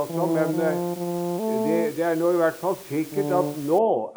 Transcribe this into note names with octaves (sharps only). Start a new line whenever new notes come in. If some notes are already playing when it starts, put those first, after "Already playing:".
E3
F3
F3
A3
D3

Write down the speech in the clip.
også, men eh, det, det er nå i hvert fall sikkert at nå